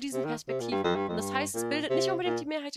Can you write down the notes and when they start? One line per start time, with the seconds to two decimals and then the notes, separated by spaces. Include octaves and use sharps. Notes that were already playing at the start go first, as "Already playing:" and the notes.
0.13 C3
0.25 D#3
0.48 C3
0.60 A#2
0.72 G2
0.84 F2
0.96 G2
1.08 F2
1.20 G2
1.54 A#2
1.90 C3
2.26 A#2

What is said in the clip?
diesen Perspektiven. Und das heißt, es bildet nicht unbedingt die Mehrheit